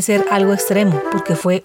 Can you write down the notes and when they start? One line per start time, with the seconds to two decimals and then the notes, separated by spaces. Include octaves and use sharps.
0.16 G4
0.27 F5
0.40 A4
0.57 B4
0.78 D5
0.91 G4
1.04 E4
1.25 D5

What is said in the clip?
ser algo extremo porque fue